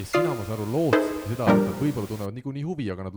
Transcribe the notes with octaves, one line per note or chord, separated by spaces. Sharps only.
F4 D5 D#6 F6 C7
D#4 E4 G#4 A4 B4 C5
A#2 F3 G3 D4 G4 A#4